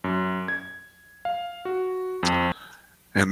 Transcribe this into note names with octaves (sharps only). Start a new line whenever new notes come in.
F#2
G#6
F5
F#4
F2